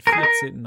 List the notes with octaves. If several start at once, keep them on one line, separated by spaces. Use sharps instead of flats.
A#4
G#4
D#4
A#4